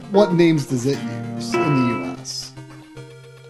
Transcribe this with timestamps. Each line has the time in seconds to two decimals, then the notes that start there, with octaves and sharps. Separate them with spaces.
0.14 F4 A#4
0.93 A#2 G3
1.54 F2 C3 E4 F4